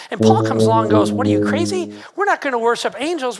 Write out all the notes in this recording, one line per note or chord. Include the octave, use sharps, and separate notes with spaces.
A2
A2
G#2
G#2